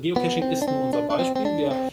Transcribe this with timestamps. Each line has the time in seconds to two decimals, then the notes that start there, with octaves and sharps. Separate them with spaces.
0.16 B3
0.42 C4
0.62 D4
0.68 C4
0.93 D4
1.10 D4
1.19 C4
1.36 C4
1.45 D4
1.71 C4